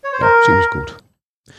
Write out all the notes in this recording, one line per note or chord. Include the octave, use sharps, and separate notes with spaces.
C#5
C5
A#4